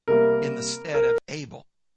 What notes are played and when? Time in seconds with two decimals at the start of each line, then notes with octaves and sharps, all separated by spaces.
0.08 C3 G3 A#3 A#4
0.94 A#4